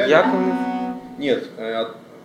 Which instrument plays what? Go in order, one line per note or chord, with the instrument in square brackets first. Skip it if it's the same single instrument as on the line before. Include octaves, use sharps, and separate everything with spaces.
[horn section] F#3 B3 [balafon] C4 A5